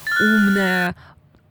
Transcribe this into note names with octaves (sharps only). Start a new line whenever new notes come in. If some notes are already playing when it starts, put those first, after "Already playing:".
F6 F#6 A6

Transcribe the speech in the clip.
умная,